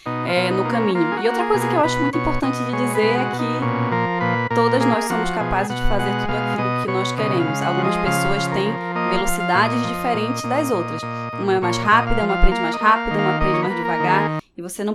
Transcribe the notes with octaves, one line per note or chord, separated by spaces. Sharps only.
B2 D#4
F4
B2
D#4
A#3
C#4
A#3 F4
G#4
F#4
A#3
G#4
B2
G#4
B2 B4
B2 C#5
B2 D#5
G#3 C#5
B4
B2
F#4
B2
D#4
A#2 C#4
F3 A#4
A#2 B4
A#2 A#4
A#3 G#4
F3 F#4
B2 G#4
B2 F#5
G#3 F#5
B2 F5
B2 D#5
B2 C#5
C#3 D#5
F5
G#3
F#5
F3
D#5
C#3 F5
F3
A#4
F3
A#3 D#5
F5
F3
F5
A#2
D#5
F3
A#2
A#2
A#2
A#2
A#2
A#2 C#5
D#5
A#2
F5
F3
F5
A#3 F5
D#5
A#3
F5
D#3
F5
A#3 D#5
C#5
B4
A#3
A#4
D#3
G#4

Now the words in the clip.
é, no caminho. E outra coisa que eu acho muito importante de dizer é que todas nós somos capazes de fazer tudo aquilo que nós queremos. Algumas pessoas têm velocidades diferentes das outras. Uma é mais rápida, uma aprende mais rápido, uma aprende mais devagar, e você não